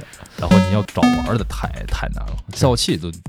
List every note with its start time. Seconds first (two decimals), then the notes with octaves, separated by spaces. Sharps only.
0.51 F#3
1.03 B3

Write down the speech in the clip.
然后你要找玩的太太难了，笑气都